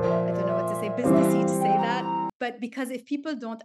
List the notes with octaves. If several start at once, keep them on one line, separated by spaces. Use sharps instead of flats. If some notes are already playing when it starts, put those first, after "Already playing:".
Already playing: A#2 F3 A#3 F4 C5
E5
D5
E5
E3 G3 C4 F5
E5
F5
G5
A#5
A#5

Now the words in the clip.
I don't know what to say, businessy to say that, but because if people don't